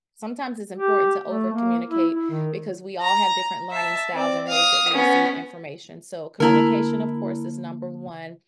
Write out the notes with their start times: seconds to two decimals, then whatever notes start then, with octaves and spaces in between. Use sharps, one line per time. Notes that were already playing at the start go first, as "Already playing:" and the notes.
0.74 G4
1.27 A3
1.52 A#3
1.90 E4
2.15 E4
2.30 D#3
3.01 A#5
3.71 E5 A5
4.13 C4 D5
4.47 F5 D#6
4.93 B3 C#4
6.40 D3 A#3 E4 A#4 A5